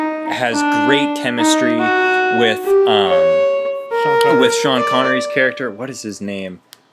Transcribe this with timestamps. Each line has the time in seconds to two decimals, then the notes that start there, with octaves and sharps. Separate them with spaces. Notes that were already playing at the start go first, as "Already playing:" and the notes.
Already playing: D#4
0.52 D4
1.38 D#4
1.80 F#4
2.65 G4
3.07 C#5
3.92 A#4
4.77 D5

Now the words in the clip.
has great chemistry with um, Sean Connery. with Sean Connery's character. What is his name?